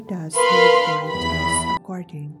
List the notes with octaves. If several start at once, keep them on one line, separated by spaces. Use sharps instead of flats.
A#4 B4 F5 B5 C6
E2 B5